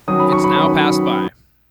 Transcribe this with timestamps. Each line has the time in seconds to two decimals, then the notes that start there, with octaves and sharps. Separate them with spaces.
0.08 D#3 F#3 C#4 D#6
0.19 B5
0.32 C#6
0.44 B5
0.56 D#3 F#3 C#4 B5